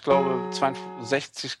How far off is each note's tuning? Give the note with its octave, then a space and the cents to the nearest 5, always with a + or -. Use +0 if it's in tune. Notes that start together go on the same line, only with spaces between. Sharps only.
F#3 +0 G#4 +20